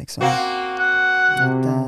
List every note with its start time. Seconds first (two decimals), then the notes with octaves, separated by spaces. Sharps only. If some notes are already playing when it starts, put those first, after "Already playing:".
0.21 A#3 C4 F#4
0.79 F#5
1.37 C3